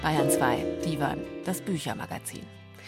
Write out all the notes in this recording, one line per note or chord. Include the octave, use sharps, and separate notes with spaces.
D4 E4 F4 A#4 C5 D#5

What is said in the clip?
Bayern 2, Divan, das Büchermagazin.